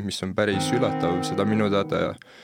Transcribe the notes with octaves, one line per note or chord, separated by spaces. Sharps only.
D#3 B3 C4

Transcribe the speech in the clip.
mis on päris üllatav, seda minu teada